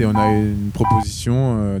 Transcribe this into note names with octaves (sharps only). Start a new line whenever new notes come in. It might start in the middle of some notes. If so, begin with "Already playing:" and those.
Already playing: C3 G3 B3
G5 B5
G5 B5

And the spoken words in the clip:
et on a une proposition.